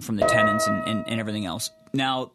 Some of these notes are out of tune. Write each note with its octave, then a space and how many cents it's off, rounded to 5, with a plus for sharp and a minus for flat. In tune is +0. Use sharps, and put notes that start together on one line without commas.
D#5 +45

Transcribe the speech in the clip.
from the tenants and, and, and everything else. Now,